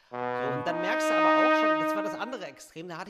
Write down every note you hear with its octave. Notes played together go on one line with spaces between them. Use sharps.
B2
D#4